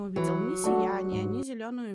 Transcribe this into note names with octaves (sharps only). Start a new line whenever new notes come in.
E3 F#3
A3 D4 F#4
G#2